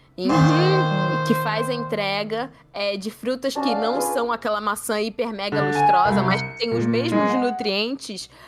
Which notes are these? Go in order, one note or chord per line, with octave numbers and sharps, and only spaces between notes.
A#2 D#3 C5
C#4 D4 F#4
F5 A5
F4 G#4 B4
D3
G#5
C2
C#7
A#2
G#3
F#5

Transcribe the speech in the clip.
Uhum. que, faz a entrega é, de frutas que não são aquela maçã hiper mega lustrosa, Isso. mas que tem os mesmos nutrientes